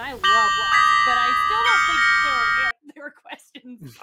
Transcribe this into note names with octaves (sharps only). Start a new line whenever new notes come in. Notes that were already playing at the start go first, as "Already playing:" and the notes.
D6 G6 A#6 F#7 G7
D#6 G6 G#6 B6
F6 G6 C#7 G7
A#6 C#7